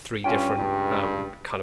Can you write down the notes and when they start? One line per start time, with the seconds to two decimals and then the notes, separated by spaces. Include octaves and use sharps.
0.24 G2 C#4 F4 G5 G#5
0.57 C#2 G2